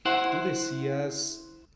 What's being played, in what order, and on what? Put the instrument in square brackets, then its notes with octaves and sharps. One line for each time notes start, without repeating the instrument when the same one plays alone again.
[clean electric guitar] E4 C5 F#5